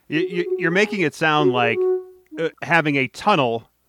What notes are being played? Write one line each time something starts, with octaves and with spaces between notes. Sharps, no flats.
F#4
G#4
F#4
F#4
G#4
F#4
G#4
F#4
D#4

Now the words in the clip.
You're making it sound like uh, having a tunnel